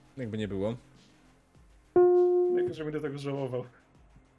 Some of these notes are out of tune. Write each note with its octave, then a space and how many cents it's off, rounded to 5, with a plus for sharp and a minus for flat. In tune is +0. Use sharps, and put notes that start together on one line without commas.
F4 +40